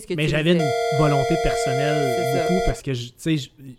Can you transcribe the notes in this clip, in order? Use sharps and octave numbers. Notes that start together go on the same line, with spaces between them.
A#4 E5 F5